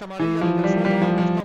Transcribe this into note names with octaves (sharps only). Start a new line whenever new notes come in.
E3
F3
G3
G3
F3
F3